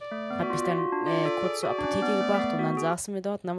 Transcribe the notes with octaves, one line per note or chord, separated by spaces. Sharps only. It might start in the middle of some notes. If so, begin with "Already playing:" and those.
Already playing: D5
A3
B3
F#4
F4
F#4
F4
D4
F4 D5
A4
G#4
F#4 D5
D4
C#4
B3
A3
A3
B3
F#4
G#4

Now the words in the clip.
hat mich dann äh, kurz zur Apotheke gebracht und dann saßen wir dort und dann